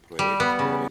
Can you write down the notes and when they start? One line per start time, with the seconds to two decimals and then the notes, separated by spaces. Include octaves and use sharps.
0.19 G3
0.40 B3
0.59 C#3